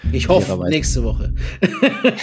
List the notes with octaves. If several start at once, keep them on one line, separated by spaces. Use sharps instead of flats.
A1 D#2
C#3 C4
D#1 B1